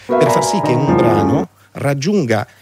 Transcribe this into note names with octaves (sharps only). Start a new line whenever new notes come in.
B3 F#4 A#4 B4 E5 F5
D5 G#5 A#5 B5
D#3 D#5 A#5
E2 D#3 F3 G#3
A3 C#4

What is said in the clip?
per far sì che un brano raggiunga,